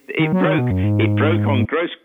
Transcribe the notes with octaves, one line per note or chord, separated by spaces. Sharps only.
D#3
F#3
D#3
B2
F#2
G#2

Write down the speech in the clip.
it broke. It broke on Ghost,